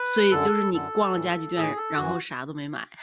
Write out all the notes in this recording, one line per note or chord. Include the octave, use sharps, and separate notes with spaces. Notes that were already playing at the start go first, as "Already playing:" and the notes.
Already playing: B4
F#2 D3 A4
F#2 D3 A4
A2 E3
A2 E3 G#4
A4
F#2 E3 F#4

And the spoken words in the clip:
所以就是你逛了家具店，然后啥都没买。